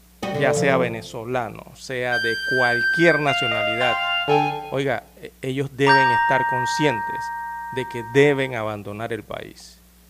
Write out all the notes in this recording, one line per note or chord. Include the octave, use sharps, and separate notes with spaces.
G3 F#4 D#5
D3
C3 F3
G6
F5
D#5
G5 C6 A6
D3 A4 G5 G#5
A#5 D6 G6 A#6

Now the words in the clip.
ya sea venezolano, sea de cualquier nacionalidad, oiga, e- ellos deben estar conscientes de que deben abandonar el país.